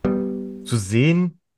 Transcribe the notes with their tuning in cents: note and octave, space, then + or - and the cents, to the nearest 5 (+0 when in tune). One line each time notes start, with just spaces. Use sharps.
G3 -10 B3 +0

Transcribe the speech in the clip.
zu sehen,